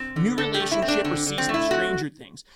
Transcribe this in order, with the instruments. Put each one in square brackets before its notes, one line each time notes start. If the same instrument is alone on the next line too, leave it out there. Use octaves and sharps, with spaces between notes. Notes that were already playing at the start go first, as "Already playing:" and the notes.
Already playing: [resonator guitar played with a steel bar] C4
D3
D3 A4
G4
A3
E4
C4
D4
D3 D4
D3
C4
A3
E4
C4 F#4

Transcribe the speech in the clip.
new relationship, or season of Stranger Things.